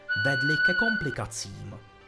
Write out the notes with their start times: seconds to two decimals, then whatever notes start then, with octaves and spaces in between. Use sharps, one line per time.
0.09 F#6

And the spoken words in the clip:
vedly ke komplikacím.